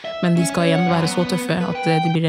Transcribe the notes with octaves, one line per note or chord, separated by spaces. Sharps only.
E5
C#4
C#5
F#5
F#2
B3
B4
G5